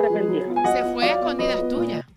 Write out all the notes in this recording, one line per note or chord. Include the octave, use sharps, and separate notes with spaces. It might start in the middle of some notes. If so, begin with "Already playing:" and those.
Already playing: G#4 B4
F3 G#3
F#3
B3 F4
G#5
F#3 D#5 F#5
B3 F4
F#3 D5 F5
B3 F4
F#3 B4 D#5
B3 F4
A#2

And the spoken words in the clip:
arrepentir. se fue a escondidas tuyas.